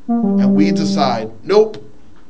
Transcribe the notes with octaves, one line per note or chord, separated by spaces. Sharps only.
A#3
G3